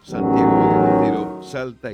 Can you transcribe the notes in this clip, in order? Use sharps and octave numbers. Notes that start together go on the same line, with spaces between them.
A1 E2 D#3 F#3 C#4